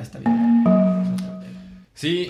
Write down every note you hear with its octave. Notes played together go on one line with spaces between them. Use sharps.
A#3
F#3